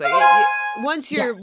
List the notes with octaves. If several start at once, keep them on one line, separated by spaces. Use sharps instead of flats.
F5
C5
G#5